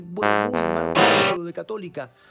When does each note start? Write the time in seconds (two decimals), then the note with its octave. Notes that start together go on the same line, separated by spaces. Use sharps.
0.22 G#2
0.53 E2
0.96 G#2 G3 A#3 B3 E4 C#5